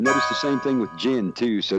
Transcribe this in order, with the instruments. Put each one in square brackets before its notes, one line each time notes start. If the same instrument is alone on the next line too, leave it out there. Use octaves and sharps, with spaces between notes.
[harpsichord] C#5 D#5 F#5 G5 B5